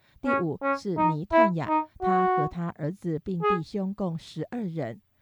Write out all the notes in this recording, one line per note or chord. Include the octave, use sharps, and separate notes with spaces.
C#4
C#4
D#4
E4
D#4
F#4
G#4